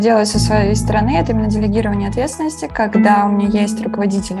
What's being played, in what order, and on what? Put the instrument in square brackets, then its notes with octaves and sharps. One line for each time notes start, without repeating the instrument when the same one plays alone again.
[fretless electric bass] A1 A#2
[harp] A3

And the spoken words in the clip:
делаю со своей стороны, это именно делегирование ответственности, когда у меня есть руководитель